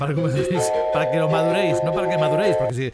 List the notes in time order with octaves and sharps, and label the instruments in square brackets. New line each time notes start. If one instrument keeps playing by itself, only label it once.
[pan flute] E4 [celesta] C5
[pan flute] F#4
[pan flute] A4 [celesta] D#5 F#5 A5
[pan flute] A#4
[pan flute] B4 [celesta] C5
[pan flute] G4 [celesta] D#5 F#5 A5
[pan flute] F#4
[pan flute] F4 [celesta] C5
[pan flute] F#4
[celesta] D#5 F#5 A5
[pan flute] F#4
[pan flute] A4 [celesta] C5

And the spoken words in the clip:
Para que maduréis, para que lo maduréis, no para que maduréis, porque si.